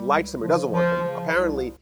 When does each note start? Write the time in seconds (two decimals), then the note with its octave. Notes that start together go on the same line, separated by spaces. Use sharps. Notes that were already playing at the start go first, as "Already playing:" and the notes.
Already playing: G3
0.11 C#2
0.41 C#3 F3
0.71 C#2 F3
1.02 C#3 F3
1.33 C2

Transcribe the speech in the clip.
likes them or doesn't want them. Apparently,